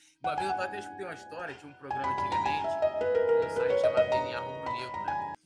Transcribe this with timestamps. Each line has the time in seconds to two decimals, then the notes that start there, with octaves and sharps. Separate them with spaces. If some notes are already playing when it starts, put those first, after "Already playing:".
0.24 F#5
0.38 G#5
0.50 F#5
1.91 G#5
2.04 B5
2.18 B5
2.32 A#5
2.46 G#5
2.64 E5
2.82 D#5
3.01 B4
3.15 A#4
3.29 A#4
3.42 A#4
3.56 B4
3.70 C#5
3.83 D#5
3.97 D#5
4.12 A#5
4.66 B5
4.94 A#5
5.08 G#5